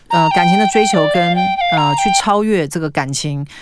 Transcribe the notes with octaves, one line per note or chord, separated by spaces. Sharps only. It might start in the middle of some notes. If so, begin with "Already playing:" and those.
A#5
G5
G5
D5
F5
G5
G5
F5
A#5
G5